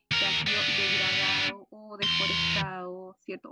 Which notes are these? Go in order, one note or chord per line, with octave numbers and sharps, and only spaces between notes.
D#2 A#4
B3 D4
E2 C6